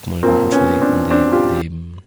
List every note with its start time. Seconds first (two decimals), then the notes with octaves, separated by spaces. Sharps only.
0.23 B1 A#2 A#3 C4
0.52 B3 C#4
0.81 C4 D4
1.11 C4 D4
1.32 F4 G4